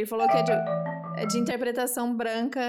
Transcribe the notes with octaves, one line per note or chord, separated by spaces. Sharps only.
G5
E3 E5
A3 E5
E3 D5
C4
E3
G3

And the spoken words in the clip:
Ele falou que é de, é de interpretação branca.